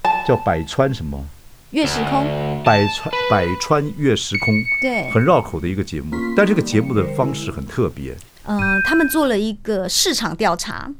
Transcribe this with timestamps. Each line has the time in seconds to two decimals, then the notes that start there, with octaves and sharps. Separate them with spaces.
0.05 A5
1.84 D2
2.67 A5
3.13 B4
4.35 C#7
6.12 A#3 C#4 F4 C6 B6
6.37 G3 A#3 B3 D#4 G4 D5
6.72 F3 G3 C#7
6.97 D3 G3 A#4 C5
7.23 G#3 E4
8.59 G6 D#7